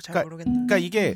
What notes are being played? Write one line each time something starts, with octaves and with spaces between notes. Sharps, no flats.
B3